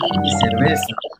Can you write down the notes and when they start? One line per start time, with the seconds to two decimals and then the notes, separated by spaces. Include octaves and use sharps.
0.09 F#2 D#3 G3 F#5
0.32 F5
0.54 F5
0.71 F#5